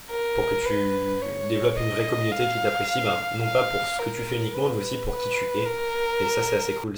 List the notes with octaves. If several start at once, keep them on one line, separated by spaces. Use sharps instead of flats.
A#4
B4
C#5
D#5
F5
F5
A#4
B4
B4
A#4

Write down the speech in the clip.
pour que tu développes une vraie communauté qui t'apprécie, ben, non pas pour ce que tu fais uniquement, mais aussi pour qui tu es. Et ça, c'est assez cool.